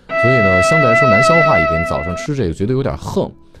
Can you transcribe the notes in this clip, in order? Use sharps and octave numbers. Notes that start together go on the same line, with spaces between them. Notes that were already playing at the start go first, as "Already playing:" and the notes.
E5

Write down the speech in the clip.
所以呢，相对来说难消化一点，早上吃这个觉得有点横，